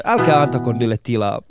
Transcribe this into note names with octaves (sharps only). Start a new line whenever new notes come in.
B2 E3 B3